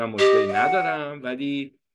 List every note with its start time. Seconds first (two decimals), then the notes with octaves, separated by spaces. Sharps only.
0.19 G4 D#5
0.48 D#5
0.54 F#5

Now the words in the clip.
من مشکلی ندارم ولی